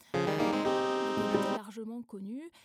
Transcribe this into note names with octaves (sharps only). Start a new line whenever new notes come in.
C#3 F3 G#4
D#3 G3
G3 A#3 D#4
G#3 C4
C4 D#4 G4
G#3
G3